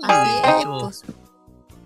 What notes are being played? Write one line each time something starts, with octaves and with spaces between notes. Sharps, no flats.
G3 G#4
C4 D#4